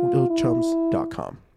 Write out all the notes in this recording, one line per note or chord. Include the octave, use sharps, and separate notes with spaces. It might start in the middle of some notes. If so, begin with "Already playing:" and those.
Already playing: F4
E4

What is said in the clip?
reelchums.com.